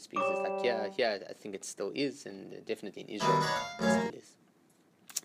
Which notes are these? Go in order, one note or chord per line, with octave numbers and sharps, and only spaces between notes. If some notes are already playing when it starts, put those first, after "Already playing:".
G3 C#5 D6 E7
B2 D#3 G3 B3 D4 E4
D4 D#4 B4 C#5 F#5
F5
A1 F#2 C#4 F5
A#3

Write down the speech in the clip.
speak. It's like yeah, yeah, I think it still is, and definitely in Israel, it still is.